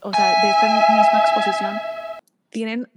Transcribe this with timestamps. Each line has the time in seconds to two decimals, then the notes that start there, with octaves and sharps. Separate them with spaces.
0.14 E5 G#5